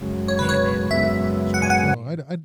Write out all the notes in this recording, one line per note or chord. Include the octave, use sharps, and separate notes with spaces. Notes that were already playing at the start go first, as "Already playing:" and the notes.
Already playing: F#2 C#3 G#3
C#5
B4
C#5
F#2 C#3 G#3 B3 E5
F#5
G#5
F#5